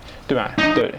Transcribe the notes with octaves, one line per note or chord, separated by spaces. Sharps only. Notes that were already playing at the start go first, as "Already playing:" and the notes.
D#4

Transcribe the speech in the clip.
对吧？对。